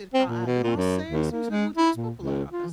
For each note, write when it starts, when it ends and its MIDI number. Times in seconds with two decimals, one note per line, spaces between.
0.14 0.23 60
0.28 0.43 46
0.46 0.61 47
0.63 0.71 46
0.76 0.99 42
1.09 1.29 39
1.32 1.49 58
1.50 1.66 56
1.76 1.90 64
1.96 2.12 46
2.18 2.43 37
2.51 2.66 65